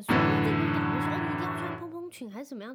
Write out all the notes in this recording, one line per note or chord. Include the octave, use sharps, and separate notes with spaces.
F#2 A2 D3 E3